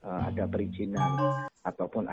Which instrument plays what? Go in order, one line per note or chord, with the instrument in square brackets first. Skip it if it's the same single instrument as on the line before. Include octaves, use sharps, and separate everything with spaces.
[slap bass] F#2 A#3
[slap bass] C#3 [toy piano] G#5 D6
[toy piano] D4 C#5 C6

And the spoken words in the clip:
uh, ada perizinan ataupun